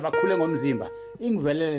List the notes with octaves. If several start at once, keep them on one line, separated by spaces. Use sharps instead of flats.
A#4